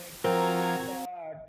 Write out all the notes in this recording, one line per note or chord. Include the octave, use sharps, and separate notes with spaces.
F3 C4 F#4 A#4 A#5 G#6